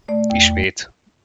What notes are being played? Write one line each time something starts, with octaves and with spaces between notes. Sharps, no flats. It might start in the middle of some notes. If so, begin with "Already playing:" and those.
B2 A3 D5
E2 G5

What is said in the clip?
ismét